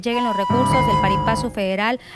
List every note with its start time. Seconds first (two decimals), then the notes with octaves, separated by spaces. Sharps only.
0.13 B5
0.49 G2 C3
0.69 G#1 D2 C7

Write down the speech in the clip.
lleguen los recursos del Paripaso Federal